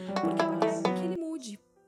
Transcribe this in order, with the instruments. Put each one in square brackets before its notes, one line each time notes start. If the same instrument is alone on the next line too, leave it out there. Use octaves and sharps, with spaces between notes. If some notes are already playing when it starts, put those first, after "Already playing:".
Already playing: [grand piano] F#3
G3
[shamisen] F#4
[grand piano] E3
[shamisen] E4
A3
[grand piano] F#3 [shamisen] B3